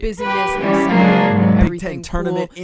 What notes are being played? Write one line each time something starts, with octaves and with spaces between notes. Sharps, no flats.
G4 B4
E3 G3 C#4 G4
C#3 F#3 G#3 A#3 D4 G#4
G#2 C3 F#3 G#3